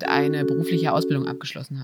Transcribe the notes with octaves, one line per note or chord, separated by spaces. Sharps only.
C#4 F#4 A4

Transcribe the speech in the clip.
eine berufliche Ausbildung abgeschlossen